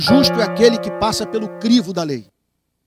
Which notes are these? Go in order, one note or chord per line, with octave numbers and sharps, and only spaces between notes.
F3 C#5 D5 G#5 F6